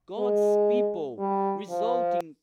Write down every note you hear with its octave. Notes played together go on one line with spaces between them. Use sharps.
G#3
G3
F3